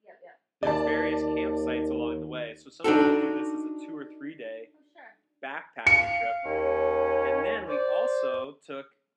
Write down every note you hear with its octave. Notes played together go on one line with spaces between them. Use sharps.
D#2 D5 A5
D4 D#4 F#4 A4
F5 C#7
D#2 C#4
C5 D5